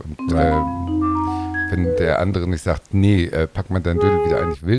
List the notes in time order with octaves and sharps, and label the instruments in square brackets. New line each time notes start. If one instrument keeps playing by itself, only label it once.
[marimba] C4
F5
B5
F2
D#4
D6
A#5
F#5
G#6
B4
A4
[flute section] G#4